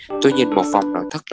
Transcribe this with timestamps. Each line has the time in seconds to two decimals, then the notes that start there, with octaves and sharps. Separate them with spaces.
0.10 D4 G4
0.32 B4
0.52 A4
0.73 B4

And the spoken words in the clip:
Tôi nhìn một vòng nội thất